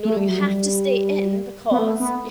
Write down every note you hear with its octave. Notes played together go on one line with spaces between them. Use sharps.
A3
G3
F#3
G3
B3
A3
B3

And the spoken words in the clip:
No, no, you have to stay in because you